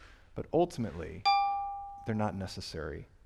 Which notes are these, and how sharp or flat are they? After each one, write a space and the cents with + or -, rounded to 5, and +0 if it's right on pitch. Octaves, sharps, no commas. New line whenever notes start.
G5 +35 D6 +0